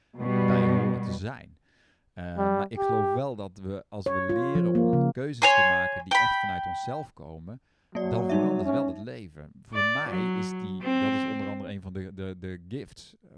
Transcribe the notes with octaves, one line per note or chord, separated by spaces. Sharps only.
B2 G3
G3
G4
C#5
F4
F3
A#3
C#3
C#5 G#5 C6
G5 B5
F#3 A#3 D5
G3 D#4 E5
C#4
D5
F#3
C4